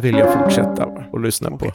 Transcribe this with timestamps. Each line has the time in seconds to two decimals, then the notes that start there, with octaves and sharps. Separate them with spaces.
0.13 C#4
0.24 F4
0.35 C#4
0.46 G3